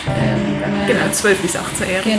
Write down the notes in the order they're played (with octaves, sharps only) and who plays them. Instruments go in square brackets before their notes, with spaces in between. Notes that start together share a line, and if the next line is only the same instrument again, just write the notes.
[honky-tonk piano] C3 [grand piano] G3 D4 G4
[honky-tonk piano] C3
F3
D3
[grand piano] G3 D4 G4